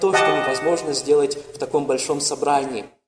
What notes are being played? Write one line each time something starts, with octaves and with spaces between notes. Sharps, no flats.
G4 D#5 F#5 A5